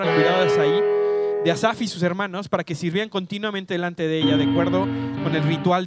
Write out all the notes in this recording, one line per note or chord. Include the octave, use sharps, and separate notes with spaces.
E3 G#3 B3
F#2 A#2 G7
D3 G3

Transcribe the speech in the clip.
al cuidado de Asaí, de Asaf y sus hermanos, para que sirvieran continuamente delante de ella, de acuerdo con el ritual